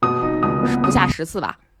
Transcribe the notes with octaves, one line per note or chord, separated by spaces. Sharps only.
B2 D#6
D#4
C#2 D#6
B3
C#3 D#6